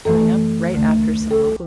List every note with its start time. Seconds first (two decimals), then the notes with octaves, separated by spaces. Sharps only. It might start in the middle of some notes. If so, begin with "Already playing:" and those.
0.05 F#2 E3 A3 A4
0.74 D2 D3 A3
1.31 A4